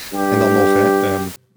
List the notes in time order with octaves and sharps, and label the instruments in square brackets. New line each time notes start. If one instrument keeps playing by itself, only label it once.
[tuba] G2 [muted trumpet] G4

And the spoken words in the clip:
En dan nog, hè, ehm,